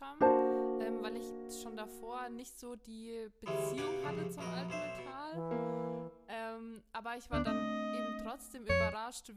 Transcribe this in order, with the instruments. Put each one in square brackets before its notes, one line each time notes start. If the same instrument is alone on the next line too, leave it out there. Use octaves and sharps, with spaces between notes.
[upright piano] A#3 F#4 [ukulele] D4 C5 A5
[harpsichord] D2 E3 G3 G#3 C#4
B2 A#3 G4 F#5 G#5 D6
C2 F2 G#2 C#3
A#1 F#2 A#4 B4 D#5
B1 C#4 C5 E5
B2
[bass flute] E3
[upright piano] A#3
[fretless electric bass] D2 B3 [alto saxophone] D4
[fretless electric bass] A3 C4 D4 [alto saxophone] D#5
[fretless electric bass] F2 [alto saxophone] C#5